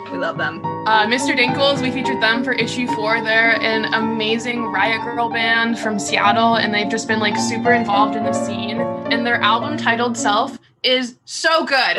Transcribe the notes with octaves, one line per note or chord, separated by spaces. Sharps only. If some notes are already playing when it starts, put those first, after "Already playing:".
Already playing: G3 A#5 C#6
C#4
E3 C#6
E3 A#5
G3 A#5
C#4 A5
A5
E3 G5
E3
G3 A#5
C#4
E3
D3 A#5
A5
A3
A5
D4
C#6
D3 A#5
A#5
D3 A5
A3 G5
D4 C#6
A#5
A5
D3 A#5
A5
D3
G5
A3 F5
D4
E5
D3
D5
E5
A#2 F5
F3
C#4
A#2 A5
A5
A#2 G5
F3 F5
C#4 E5
A#2 C#5
D5
A#2
F3 C#5
C#4 D5
A#2
A#2 E5
A3
C#4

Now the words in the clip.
we love them. Uh, Mr. Dinkles, we featured them for issue four. They're an amazing Riot Grrrl band from Seattle, and they've just been like super involved in the scene. And their album titled Self is so good.